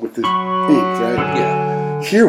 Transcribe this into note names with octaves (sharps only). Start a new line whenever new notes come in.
F#3 B5 C#6
D3 A4 G#5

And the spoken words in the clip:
with his ink. Right yeah. here,